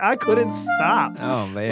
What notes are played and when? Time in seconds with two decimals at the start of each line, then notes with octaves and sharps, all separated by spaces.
0.19 A2 G#3 B3 D4 D5
0.67 F3 A3 D4 F5
1.16 B2 G#3 D4